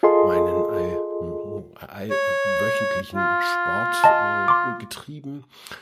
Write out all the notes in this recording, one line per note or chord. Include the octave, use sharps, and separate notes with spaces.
F4 G#4 A4 D#5 C6
C#5
F4
D#5 G#5 A5
C6 D6